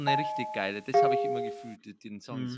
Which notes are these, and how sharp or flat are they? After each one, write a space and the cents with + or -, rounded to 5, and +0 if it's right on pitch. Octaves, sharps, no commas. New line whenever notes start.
D#5 +0 A5 -45
G#4 -30 F5 +0